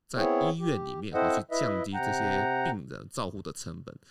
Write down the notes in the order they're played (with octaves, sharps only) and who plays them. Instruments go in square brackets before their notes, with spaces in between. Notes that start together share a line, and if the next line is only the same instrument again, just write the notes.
[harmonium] B3 C4 E4 G#4 C#5
G4
C4 E4 A4 C5 D#5 F#5
E4 B4 D#5 E5
C3 F#5 G5 A#5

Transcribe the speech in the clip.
在医院里面哈，去降低这些病人照护的成本，